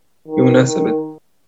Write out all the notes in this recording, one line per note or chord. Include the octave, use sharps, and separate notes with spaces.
D#3
D#3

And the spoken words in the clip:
بمناسبة